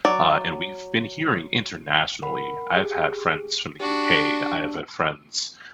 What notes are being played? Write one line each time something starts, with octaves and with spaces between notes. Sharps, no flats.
F#3 D5
A#4 F#5 B5
G4 G#4
D4 F#4 G4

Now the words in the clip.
uh, and we've been hearing internationally. I've had friends from the UK. I have had friends